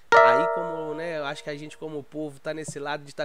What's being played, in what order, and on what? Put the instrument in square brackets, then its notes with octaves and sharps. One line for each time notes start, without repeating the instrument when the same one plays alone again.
[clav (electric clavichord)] A#4 D5 E5